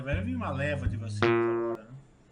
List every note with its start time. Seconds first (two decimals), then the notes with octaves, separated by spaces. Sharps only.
0.12 F#2
0.85 G#2
1.22 A#2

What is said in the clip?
Vai vir uma leva de vacinas agora, né?